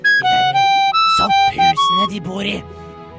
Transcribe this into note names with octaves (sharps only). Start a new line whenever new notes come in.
G#6
F#5
G5
E6
G5
G5
C#6